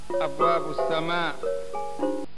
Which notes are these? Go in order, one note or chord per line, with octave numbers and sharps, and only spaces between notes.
F4 C#5
F#4 G#4 C5 A#5 C#6 D#6
G4 B4 C5 E5 F5 G#5
A#4 C#5
G#4 G#5
D4 D#4 F4 G4 C5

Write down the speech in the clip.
abwaabu الsamaa